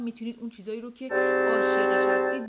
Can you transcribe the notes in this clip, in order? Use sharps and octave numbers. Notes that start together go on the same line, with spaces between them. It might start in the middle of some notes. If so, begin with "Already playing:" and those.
G#2 G3 C4 F#4 C5 A5